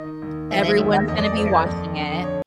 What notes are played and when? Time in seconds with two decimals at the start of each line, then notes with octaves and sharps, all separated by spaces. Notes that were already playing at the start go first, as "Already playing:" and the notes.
Already playing: D#3 D#5
0.22 D#2
0.51 D#2 E5
0.80 D#2
1.08 F2 D#5
1.18 D5
1.26 D#5
1.37 F2
1.66 F2
1.95 D3
2.24 C#5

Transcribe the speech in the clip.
Everyone's going to be watching it.